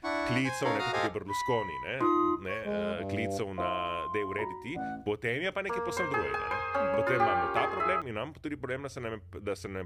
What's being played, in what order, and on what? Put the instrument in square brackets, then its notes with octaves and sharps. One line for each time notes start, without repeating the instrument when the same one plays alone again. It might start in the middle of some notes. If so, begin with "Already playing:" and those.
[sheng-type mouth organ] D4 E4 F#5 C#6
C5 G#5
C#4 D#4 A4 A#4 C#5 F5
F#4 F5 A#5 D#6 F6
G4 A4 C5 D#5 F5 G#5
[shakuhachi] B5
[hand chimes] D#4 F4 C6 [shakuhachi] D#6
[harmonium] C#5
G#3
G2
[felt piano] E4 C5 F5 [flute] C6
[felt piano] F#4 A#5 B5
[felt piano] A1 [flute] F#5
[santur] A#3
C5
G#4
G#5
C5
C#4
C#5
F4
G4
G#4
E5